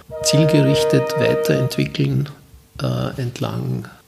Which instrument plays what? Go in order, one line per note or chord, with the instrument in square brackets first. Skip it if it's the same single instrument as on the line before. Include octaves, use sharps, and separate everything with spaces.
[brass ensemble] A#4 D#5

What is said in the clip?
zielgerichtet weiterentwickeln, äh, entlang,